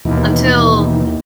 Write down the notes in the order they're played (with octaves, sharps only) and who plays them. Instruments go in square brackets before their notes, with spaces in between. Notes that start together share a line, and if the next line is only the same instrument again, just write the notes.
[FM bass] D#2 [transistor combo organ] B2 D#3 E3